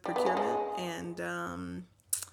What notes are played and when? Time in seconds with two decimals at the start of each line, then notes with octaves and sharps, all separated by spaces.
0.05 G3
0.16 B3
0.26 C#4
0.37 G#3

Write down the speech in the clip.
procurement and um,